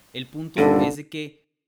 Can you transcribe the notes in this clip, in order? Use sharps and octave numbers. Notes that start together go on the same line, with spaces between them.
D#1 G2 D3 A4